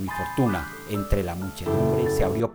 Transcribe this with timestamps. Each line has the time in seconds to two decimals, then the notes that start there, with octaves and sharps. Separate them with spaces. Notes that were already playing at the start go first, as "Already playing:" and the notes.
0.07 G#5 B5 C6 D#6 G6 A6
0.46 D6 D#6 F#6 G6 B6 C7
1.66 F#1 E2 E4 A4 G5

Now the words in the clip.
mi fortuna, entre la muchedumbre se abrió